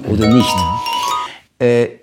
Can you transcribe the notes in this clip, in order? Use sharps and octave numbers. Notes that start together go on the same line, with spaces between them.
B4 D#5 F#5 E6
D#6
B5
A#5
B5
A#5
B5
C#6
D#6